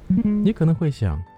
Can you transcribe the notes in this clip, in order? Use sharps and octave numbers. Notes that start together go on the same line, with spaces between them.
F#3
A#3
G#3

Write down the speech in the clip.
你可能会想。